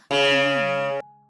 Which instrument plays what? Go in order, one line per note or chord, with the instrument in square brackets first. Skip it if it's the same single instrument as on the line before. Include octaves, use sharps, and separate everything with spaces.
[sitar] C#3